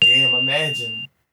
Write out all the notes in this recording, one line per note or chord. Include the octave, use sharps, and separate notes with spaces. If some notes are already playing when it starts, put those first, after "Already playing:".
F7